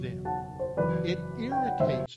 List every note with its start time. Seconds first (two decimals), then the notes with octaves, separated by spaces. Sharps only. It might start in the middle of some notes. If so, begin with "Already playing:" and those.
Already playing: F#1 E2 B2 F#3
0.25 F#5 A5
0.60 C5
0.77 F#1 F#2 E3 B4 D5
1.52 G5
1.65 F#5
1.80 F#1 B2 G3 C5 E5